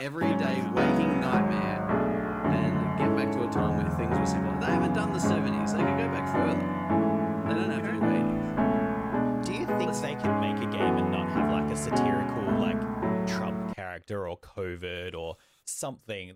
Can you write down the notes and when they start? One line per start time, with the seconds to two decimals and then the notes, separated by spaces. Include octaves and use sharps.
0.21 G#2 F#3 C#4
0.77 C#2 C#3 F#3 B3 E4
1.32 G#1 G#2 F#3
1.89 B1 B2 A3 D4 G#4
2.44 G#1 F#2 D3 A3
3.00 G#2 G#3 C#4 E4 A4
3.55 F#1 E2 D3 G#3
4.11 C#2 C#3 F#3 C#4
4.67 F#2 C#3 E3 B3
5.22 G#1 G#2 G#3 C#4
5.79 F#2 C#3 F#3
6.34 F#2 E3 B3 D4
6.90 G#2 E3 A3 C#4 E4
7.45 G#2 E3 A3 E4
8.01 A2 E3 B3 D4
8.57 C#2 B2 A3 C#4
9.12 B2 G#3 D4
9.68 B2 G#3 B3
10.24 G#2 G#3 C#4 G#4
10.80 F#2 E3 B3 F#4 A4
11.35 D2 D3 A3
11.91 B2 G#3 C#4 F#4
12.47 C#2 B2 A3
13.02 A2 F#3 A3